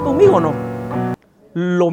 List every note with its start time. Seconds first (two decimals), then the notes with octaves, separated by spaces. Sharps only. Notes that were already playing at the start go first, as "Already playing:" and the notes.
Already playing: F#1 E2 D3 B4 D5
0.08 E5
0.24 A#2 F#3 C#4 E5
0.91 B2 F#3 B3 D5